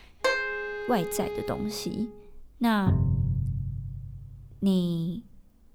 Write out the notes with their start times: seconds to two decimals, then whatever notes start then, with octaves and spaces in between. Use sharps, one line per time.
0.24 G#4 C5
2.87 G1 F2 C3